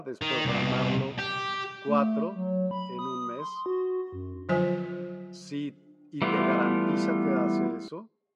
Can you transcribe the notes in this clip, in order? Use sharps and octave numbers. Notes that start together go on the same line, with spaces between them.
D#3
C2 B2
G4
A3
F#3
B5
D#6
C6
F#4
F#2
D3 F3 F#3 F4 C5 G#5
E3 G3 A3 B3 F4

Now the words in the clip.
desprogramarlo cuatro en un mes. Sí, y te garantiza que hace eso,